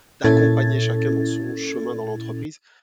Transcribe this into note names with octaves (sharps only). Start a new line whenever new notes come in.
A#2 C#4 E4 A4 G#6 A6